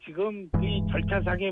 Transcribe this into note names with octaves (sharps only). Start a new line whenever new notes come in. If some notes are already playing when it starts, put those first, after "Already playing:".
D1 G2 E3 G#3